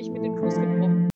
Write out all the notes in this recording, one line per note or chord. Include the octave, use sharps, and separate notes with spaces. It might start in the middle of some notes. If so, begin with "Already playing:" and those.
Already playing: F3 A3 E4 A4
A#2 F3 A3 E4 A4
E3 F3 A3 D4 A4